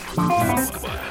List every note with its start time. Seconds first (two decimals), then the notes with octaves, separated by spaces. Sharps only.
0.17 D3 F3
0.30 F4
0.41 G2 E4
0.49 B3
0.57 C4